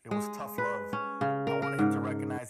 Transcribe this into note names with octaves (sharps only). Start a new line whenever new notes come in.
G#3
B4
C#4
C#3
A#4
A#4
G#2